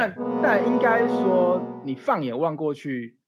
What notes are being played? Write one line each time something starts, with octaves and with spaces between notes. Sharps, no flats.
B2 F#3 G#3 A#3 B3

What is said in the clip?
但但应该说，你放眼望过去。